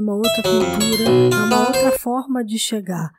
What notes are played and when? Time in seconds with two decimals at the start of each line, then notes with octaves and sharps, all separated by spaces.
0.24 E5
0.44 F#3
0.60 F2
0.81 C#5
0.92 C6
1.06 B1
1.32 F4
1.51 B3
1.74 C5